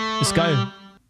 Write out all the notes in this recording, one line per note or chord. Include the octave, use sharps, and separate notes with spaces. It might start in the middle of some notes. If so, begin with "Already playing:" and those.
Already playing: A3
G3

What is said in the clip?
ist geil.